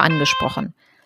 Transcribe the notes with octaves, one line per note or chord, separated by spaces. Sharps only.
C5